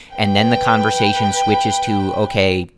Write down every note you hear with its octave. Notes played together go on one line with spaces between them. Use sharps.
B4 G5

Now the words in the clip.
and then the conversation switches to okay,